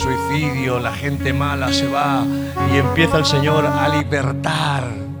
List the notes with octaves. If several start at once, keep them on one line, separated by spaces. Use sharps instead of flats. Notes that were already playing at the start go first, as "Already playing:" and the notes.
Already playing: A#4
B3
A#3
B3
C#4
F#4
F#4
B3
A#3
C#4
C#4
D4
D4